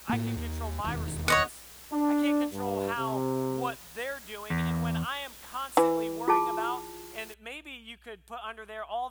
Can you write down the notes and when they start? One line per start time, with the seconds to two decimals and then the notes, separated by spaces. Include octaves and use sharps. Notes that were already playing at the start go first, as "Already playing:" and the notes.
0.09 A2 A#3
0.36 D#2
0.84 E1 D#2
1.28 C#5 D#5 F#5
1.93 D4
2.53 G2
2.99 C3
4.50 E2
5.77 E3
6.28 F4 G#4 A5